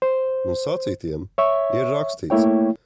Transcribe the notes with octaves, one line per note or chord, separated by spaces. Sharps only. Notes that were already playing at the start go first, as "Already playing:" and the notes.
C5
C#5 E5 C#6
A3 A#3 E4 C#5 G5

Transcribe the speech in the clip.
Un sacītiem ir rakstīts,